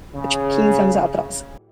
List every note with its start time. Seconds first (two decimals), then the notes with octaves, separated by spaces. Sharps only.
0.15 C#3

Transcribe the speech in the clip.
Tipo, 15 anos atrás.